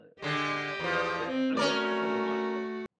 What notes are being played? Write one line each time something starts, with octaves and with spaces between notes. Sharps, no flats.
D3 G#3 G4 D#5
E2 F3
C4
A3 C#4 F#4 A#4 D5